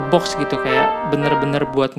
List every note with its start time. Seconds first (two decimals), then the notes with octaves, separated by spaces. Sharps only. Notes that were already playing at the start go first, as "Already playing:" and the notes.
Already playing: G3 C4 D#4 G4
0.67 A#3 D#4 G4 A4
1.20 A#4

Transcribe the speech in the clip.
box gitu kayak bener-bener buat